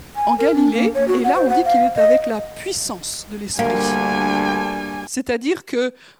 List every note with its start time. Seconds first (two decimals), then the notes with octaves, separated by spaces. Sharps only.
0.16 G#5
0.39 A#4
0.55 D4
0.73 A#3
0.95 C#5
1.08 F#4
1.24 F#5
1.36 C5
1.49 F#5
1.65 F5
1.96 D#5
3.59 D2 G3 A#3 D4 G#5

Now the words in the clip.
Galilée, et là on dit qu'il est avec la puissance de l'Esprit. C'est-à-dire que